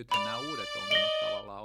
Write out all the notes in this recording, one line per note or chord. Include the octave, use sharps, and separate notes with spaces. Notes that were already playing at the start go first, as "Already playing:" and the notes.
D5 B5 F7
D#5 A#6 D7 F#7 G7